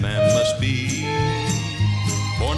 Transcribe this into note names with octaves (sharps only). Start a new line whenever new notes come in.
D#5
A4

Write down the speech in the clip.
man must be. Born